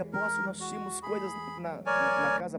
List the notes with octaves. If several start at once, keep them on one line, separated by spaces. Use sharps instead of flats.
A#4
F#4
G#4 B5
A#4 C#5 D5 G#5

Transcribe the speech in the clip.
apóstolo, nós tínhamos coisas na, na, na casa